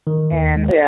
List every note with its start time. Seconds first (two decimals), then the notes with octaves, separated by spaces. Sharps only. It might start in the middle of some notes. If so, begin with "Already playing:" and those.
0.07 D#3
0.32 D#2
0.56 G#3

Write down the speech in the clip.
And Yeah,